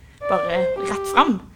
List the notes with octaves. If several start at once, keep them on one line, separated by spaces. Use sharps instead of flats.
D5
C5
G4